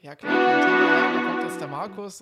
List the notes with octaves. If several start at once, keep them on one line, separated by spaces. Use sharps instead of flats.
B3 D4 E4 F#4